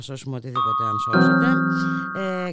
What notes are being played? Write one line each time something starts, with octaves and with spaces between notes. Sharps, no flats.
C#6 D#6
E3 F#3 C4 F6 G6